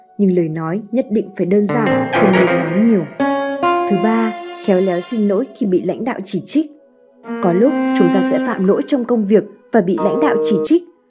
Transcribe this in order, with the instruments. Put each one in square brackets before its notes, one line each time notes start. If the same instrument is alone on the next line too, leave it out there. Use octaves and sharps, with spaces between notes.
[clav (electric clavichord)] D3
A#1 C4
B1 E3 F3 C#4 G5 G#5
E3 G#3 C#4 A#4
F3 C4
[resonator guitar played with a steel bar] C#4
F4
[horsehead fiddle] A#3
C4
[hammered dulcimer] D#3